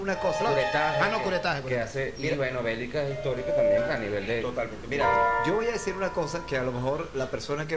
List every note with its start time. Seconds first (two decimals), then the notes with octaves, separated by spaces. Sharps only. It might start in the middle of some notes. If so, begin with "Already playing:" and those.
0.11 D#5 G#5 A5
3.08 D#5 F5
3.37 D4
3.78 C4 F4 F#4
5.01 A#4 D5 F5 A#5 B5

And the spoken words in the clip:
una cosa. curetaje. Ah, no, que- curetaje, Que curetaje. hace. Mira. y bueno, bélicas históricas también a nivel de. Totalmente. Mira, de- yo voy a decir una cosa que a lo mejor la persona que